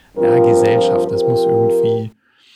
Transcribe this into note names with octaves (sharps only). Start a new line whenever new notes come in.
G2 F3 C4 F4 A#4
F3 C4 G4 A#4